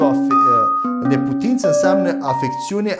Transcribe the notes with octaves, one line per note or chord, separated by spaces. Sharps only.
C#4
D#6
B3
C#4
D5
C#4
A#5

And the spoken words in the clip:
o afe- uh, neputință înseamnă afecțiune